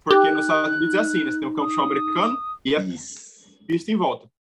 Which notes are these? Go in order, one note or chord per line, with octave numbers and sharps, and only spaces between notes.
D#4 G4 F#6
D#6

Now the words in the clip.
porque nos Estados Unidos é assim, né? Você tem o campo chão americano e a pista em volta.